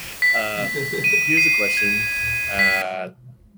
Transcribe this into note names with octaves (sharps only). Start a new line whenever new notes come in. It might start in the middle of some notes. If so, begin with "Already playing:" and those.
B6
D#7
C7
G#6
B6